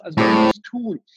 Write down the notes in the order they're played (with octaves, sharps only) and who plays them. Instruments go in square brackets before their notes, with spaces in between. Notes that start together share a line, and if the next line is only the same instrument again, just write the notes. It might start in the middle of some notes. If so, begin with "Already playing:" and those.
[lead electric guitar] A2 [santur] C4 G#4 D5